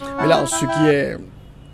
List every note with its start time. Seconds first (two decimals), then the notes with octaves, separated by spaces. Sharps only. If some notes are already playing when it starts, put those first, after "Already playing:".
Already playing: C#4
0.18 E4 F#5 A5
0.35 E5 G5
0.52 E4 E5 G5
0.69 E5 G5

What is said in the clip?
Mais là, ce qui est,